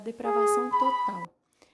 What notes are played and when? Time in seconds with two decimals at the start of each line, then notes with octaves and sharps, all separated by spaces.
0.25 G#4
0.72 B5